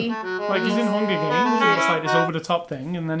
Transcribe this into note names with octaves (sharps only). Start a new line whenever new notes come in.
A3
F#3
G#3
F#3
G#3
B3
A3
C#4
C#4 E4
D#4 F#4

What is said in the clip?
he's like he's, in Hunger Games, and it's like this over the top thing, and then